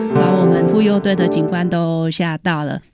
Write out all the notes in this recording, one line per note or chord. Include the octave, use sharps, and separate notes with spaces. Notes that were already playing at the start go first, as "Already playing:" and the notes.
Already playing: A3 A#3
C3
D3
F3 C4 G4
A3 D4 G4